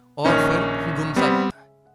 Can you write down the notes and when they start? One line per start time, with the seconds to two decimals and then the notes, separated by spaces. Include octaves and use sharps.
0.25 A#1 D#3 C#4 D#4
1.16 G3 B3 C4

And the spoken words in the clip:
और फिर गुमसा जाता है।